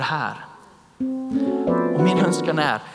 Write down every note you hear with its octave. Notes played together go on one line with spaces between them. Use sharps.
C4
A3 C4 C#4
F#4 A4
F3 B3 B4 C5 D5 E5
D4 E4 F#4 B4 F#5
D#3 D4 A#4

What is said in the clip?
här. Och min önskan är